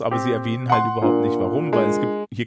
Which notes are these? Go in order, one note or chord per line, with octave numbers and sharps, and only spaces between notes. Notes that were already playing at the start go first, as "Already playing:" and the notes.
C4 G4
F#5 C6
A#2 D4 F4 A#4
G#3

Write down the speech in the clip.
aber sie erwähnen halt überhaupt nicht warum, weil es gibt hier